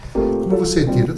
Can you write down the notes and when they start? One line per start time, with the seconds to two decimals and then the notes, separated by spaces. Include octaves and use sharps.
0.15 A#2 A3 C4 G4 A#4
0.51 F4 A4
0.87 A#2 G3 C4